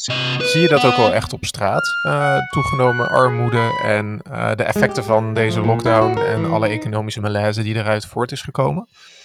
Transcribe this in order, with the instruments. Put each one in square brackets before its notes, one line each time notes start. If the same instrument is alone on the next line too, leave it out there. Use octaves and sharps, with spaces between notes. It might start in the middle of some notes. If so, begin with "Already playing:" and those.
[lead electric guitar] C3 D#5
B4
B3 F#5
[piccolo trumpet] F6
F#5
C#6
F#6
G#4
B5
[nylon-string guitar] G#3
G4
A3
A3
F3
A#2
E4
F#4
A#4
E3
D#4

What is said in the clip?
Zie je dat ook al echt op straat? Toegenomen armoede en de effecten van deze lockdown en alle economische malaise die eruit voort is gekomen?